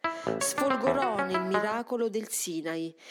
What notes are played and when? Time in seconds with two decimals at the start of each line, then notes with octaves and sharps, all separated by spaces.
0.04 E4
0.27 A1
0.41 C#5
0.58 D4
0.70 C4
0.87 E2
1.02 F#4
1.19 C#4
1.34 E4
1.54 G#3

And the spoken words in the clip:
Sfolgorò nel miracolo del Sinai,